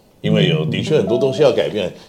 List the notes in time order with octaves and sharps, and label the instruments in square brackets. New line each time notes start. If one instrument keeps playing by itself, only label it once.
[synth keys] D#3 E3
[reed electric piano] D3
A#2
G3
[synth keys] E5
D5